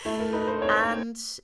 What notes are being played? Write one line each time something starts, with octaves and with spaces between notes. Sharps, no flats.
A3 E4
A#4
D#4 B4
C5
C4 C#5